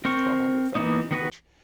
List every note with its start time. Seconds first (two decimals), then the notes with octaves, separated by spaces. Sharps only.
0.05 C4 A#4 C5 C#6
0.75 E3 A#3 B3 D#4
1.11 D#3 B3 F#4 B4